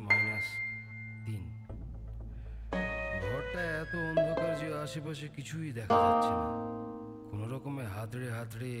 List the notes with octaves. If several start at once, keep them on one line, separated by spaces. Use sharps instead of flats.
C7
F#3 D#5
B4
G#6
E5
C5 E5
A#3 C4 D#4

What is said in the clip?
মাইনাস তিন। ঘরটা এত অন্ধকার যে আশেপাশে কিছুই দেখা যাচ্ছে না। কোনো রকমে হাতড়ে হাতড়ে